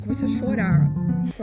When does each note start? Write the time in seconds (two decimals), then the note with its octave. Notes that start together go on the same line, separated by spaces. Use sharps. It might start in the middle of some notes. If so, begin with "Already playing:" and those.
Already playing: G#2
0.10 C#4
0.22 A3
0.35 B3
0.47 G#3
0.59 F3
0.71 D3
0.84 F3
0.96 F3
1.09 B3